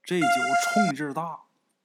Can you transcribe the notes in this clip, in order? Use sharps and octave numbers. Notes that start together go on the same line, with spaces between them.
F5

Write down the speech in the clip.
这酒冲劲儿大，